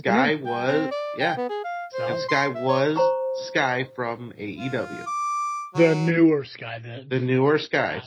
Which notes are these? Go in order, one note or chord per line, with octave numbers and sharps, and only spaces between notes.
G5
C4
D5
G5
B3
G#4
F5
C5
C6
E5
C#5
C5 A#5 C#6
F4
D6
F#3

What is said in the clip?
Sky was yeah, and Sky was Sky from AEW. The newer Sky, the, The newer Sky.